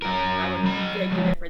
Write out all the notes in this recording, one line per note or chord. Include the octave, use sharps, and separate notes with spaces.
F#2 A#4
F#3 B5
F3 G#3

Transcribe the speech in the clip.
but I would beg to differ